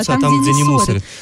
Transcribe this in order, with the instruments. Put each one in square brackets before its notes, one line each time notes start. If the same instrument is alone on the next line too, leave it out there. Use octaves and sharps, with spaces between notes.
[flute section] C6